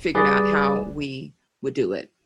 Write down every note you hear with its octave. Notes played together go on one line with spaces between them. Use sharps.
G3 G#4 B4 D5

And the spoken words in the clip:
figured out how we would do it.